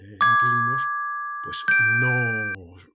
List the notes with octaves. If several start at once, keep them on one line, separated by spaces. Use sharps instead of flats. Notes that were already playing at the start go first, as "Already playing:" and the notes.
D6 G#6
G6 D7